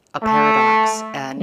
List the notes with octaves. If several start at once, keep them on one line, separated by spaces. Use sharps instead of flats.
A3